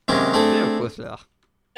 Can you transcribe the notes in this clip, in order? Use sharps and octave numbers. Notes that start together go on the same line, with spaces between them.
D#2 C3 F#3 G#3 C#4 G4
A3 C4 D4 G#4 A4